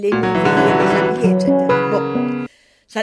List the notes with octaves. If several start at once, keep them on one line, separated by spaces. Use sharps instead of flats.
A#2 F#4
F#3
E3 F#3
D3
E3 C#4
F#3
G3 B4
E3
F#4
F#3
C#4
C#3 B4
A#4
B3